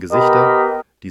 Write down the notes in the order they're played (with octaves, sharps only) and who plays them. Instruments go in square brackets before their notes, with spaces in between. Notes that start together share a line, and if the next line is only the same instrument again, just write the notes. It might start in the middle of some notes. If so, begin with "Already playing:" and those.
[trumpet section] B3 G4 A#4 D#5 B5